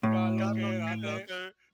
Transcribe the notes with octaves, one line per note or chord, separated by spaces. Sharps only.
A2